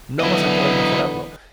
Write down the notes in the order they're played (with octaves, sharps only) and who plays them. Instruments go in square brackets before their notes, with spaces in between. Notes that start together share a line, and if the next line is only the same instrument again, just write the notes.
[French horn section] D3 E3 [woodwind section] F#3 [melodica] B3 [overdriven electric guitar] E4 D#5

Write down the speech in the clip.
no vas a poder mejorarlo